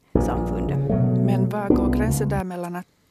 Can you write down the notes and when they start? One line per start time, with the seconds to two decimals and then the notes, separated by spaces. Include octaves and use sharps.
0.15 A#1 G2
0.68 C#3
0.89 B2 F#3 A3
1.70 C2 B3 D4
2.08 C#2